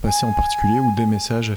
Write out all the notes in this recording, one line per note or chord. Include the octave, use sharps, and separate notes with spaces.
G#5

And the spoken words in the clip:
passer en particulier ou des messages à